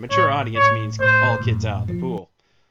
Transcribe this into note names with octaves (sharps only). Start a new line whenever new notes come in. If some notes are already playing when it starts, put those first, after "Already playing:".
A2 C#5
A2
A2 C#5
A2 C5
A#2
A2
F#2
F3